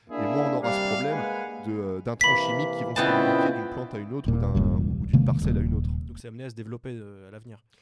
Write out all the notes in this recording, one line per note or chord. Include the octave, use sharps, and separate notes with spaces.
A#3 D4 E4 G#4 E5
C3 G3 A#3 D4 F5
G#3 A#3 B4 F#5 G#5
C3 E3 A#3 B5 B6
A#2 C#3 B3 C4 E4 D#5 G5 A5
D#1 A#2
E1 C#2 G2
C3 D#3 G#3 A#3
D#1